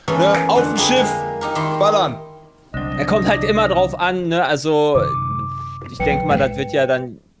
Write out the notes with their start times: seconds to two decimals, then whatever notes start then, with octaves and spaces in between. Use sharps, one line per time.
0.08 E3 A3 B3 C#4 G#4 A#4
0.55 F2 D3 F#5
0.76 A3 A#3 G4 G#4 B4
0.96 G#3 A#3
1.41 D#4 G4 A#4
1.55 D#3 E4 G4 D#5 C6
2.74 C2 D3 F#3 C4 D4 D#5
4.95 F#2 C3 D#3 D6
5.99 A#1 F#3 B4 G5 C#7
6.38 G#2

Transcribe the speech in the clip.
Ne, auf ein Schiff, ballern. Er kommt halt immer drauf an, ne? Also, ich denke mal, das wird ja dann